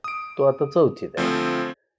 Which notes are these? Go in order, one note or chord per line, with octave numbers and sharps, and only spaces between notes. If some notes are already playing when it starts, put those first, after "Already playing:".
D#6 D7
D2 F3 A3 C4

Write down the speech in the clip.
तो आता चौथीत आहे.